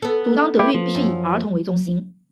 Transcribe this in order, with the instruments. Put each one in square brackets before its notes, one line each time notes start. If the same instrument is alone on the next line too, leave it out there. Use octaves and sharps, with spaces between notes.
[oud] B3 A4
[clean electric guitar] E4 G4
F3
[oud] F#2